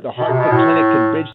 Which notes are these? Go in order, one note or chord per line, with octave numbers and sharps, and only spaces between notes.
B2
C3
B2
A2